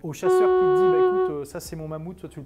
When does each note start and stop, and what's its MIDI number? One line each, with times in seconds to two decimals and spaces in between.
0.24 1.29 66